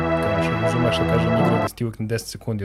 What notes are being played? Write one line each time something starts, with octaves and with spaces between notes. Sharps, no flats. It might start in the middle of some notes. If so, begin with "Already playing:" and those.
Already playing: E2 E3 E5
E5
E2 D3 F3 E5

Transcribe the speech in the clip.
kao što, zuma je što kažem igra je da si ti uvijek na 10 sekundi